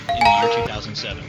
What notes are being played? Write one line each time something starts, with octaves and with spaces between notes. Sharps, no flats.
F5
G#5
F5 A#5
A#4